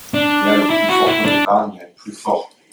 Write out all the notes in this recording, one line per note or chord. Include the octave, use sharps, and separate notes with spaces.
D4
E4
F#4
E4
D4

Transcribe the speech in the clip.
il y a le plus fort taux d'épargne, le plus fort